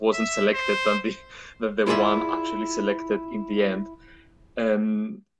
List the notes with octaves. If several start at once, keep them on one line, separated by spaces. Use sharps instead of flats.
E5
C5
E4 F4 G#4 A4 D5 E5